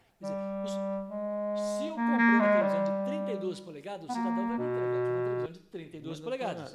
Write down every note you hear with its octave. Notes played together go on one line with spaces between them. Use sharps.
G3
G#3
A#3
A#3
G#3
G3
B3
A#3
B2